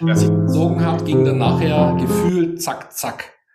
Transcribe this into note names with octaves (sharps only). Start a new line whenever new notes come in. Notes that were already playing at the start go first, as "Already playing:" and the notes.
Already playing: E3
G#2
C4
F3
C3
F2
F2
G#3